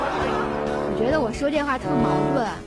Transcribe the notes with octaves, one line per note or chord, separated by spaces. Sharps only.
D2
D3 F#3 E4